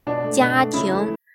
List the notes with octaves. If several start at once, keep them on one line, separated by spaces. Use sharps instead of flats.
B2 D4
A3
B2
A3
C#3 E4
E3 A3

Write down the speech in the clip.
家庭